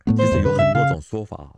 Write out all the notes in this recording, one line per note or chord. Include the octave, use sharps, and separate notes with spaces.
A2 A3 B3
C5
E2 G2 D#3
G2 C#3 B4
E5
C#3 F5